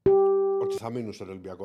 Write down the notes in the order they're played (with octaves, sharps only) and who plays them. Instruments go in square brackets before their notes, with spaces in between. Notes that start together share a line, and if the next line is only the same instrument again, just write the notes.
[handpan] G4